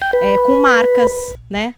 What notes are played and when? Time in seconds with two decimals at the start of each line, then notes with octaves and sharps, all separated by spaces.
0.02 G5
0.13 B4